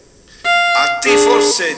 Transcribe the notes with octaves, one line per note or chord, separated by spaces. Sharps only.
F5
D4 G#4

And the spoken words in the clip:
A te forse